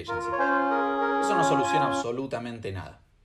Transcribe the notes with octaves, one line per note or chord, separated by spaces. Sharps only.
F4 A#4
C#5
C#4 C5
G#4 A#4
C#4 A#4
F4 C#5
C#4 G#5